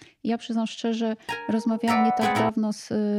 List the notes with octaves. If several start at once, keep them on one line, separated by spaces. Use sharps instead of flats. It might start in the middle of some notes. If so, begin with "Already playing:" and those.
A#4 G#5 A#5
B4 D5 E5 F#5 A#5
B3 C4 G#4 B4 F#5 A5
A#2 E4 A#5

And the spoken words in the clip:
ja przyznam szczerze, rozmawiałam nie tak dawno z e,